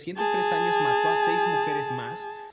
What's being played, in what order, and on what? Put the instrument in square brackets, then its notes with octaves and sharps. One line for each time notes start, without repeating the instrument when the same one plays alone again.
[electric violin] G#4 A5